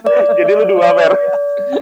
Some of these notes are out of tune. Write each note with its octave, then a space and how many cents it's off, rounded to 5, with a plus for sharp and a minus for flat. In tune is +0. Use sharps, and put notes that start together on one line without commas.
D5 -10
D5 -35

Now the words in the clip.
Jadi lu dua per.